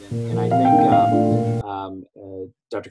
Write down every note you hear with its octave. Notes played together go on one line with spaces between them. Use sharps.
A#2
F3 A#3
C3 F5
G5
D#3 A#3 D4
G5
A2 F5
A3 D4 F4
A#2